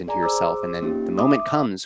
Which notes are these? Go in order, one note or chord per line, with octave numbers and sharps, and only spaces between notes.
G#4 D5 G#5 A#5
G#4 C5 D6 E6
A#3 C#4 D#4 F4 G4
E5 D6 D#6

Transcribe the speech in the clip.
into yourself, and then the moment comes